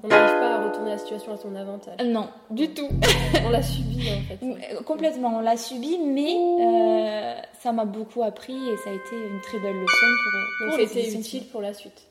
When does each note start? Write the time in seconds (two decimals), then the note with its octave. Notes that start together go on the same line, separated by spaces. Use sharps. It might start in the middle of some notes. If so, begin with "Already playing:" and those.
0.10 D4 F4 G#4 B4 D#5 G#5
2.90 F1 E3
6.28 F4
8.53 C5
9.87 D6 F#6 C#7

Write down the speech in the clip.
On n'arrive pas à retourner la situation à son avantage. non, du tout. on l'a subi en fait. Complètement, on l'a subi, mais euh, ça m'a beaucoup appris et ça a été une très belle leçon pour. Donc c'était utile pour la suite.